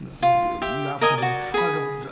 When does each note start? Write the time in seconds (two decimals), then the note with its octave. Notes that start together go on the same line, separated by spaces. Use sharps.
0.22 F4
0.62 G4 E5
1.01 A#4 D#5 G#5 D#6
1.18 F#4 D5
1.54 G#4 B5